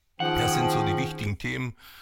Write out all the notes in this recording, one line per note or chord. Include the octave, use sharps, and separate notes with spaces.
D#3 F3 C#4 G#4 F#5 G5